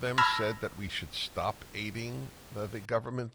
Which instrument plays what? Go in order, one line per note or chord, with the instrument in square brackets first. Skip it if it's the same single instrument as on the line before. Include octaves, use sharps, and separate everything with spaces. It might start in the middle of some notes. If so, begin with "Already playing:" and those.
[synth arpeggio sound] A5 B5 E6 F6 G#6 A#6